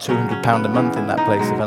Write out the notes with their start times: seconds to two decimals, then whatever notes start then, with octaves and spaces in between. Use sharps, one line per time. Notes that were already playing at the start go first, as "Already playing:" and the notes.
0.09 C#3 F#3 C#4
0.31 C#4
0.53 B3
0.74 C#3 E3 C#4
0.96 E4
1.17 D#4
1.39 B2 F#3 G#3